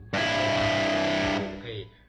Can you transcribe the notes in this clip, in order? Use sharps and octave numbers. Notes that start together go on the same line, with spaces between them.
G2 E4